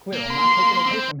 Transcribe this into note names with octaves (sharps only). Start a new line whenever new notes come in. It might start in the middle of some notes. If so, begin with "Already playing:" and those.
A#3
C6
C4